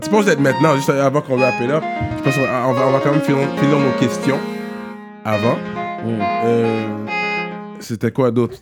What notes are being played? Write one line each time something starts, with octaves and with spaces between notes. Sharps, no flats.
D#4
C#4
A#3
G#3
F3 A#5
G#3 G#5
G#3
A#3
F4 F5
D#4
D#4
F4 D#5
C#5
G#4
F4
D#4
C#4
A#3
F3
G#3 C#5
A#3
G#3
F3
A#3
G#3
G#3 D#5
F3
G#3
G#3
G#3 F4
G#3
F3
G#3
A#3 F4
G#3
A#3
C#4
C#4 G#4
G#3
G#3
F3 G#4
G#3
F3
G#3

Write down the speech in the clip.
Tu penses d'être maintenant, juste avant qu'on wrap it up. Je pense qu'on va, on va, quand même finir, finir nos questions avant. Euh, C'était quoi d'autre?